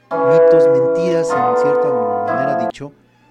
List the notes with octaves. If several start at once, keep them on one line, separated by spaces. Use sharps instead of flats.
E3 C#4
D3 B3 F4 A#5
F3 A3 E4